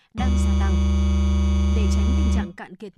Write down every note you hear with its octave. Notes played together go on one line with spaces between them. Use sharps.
D2 G3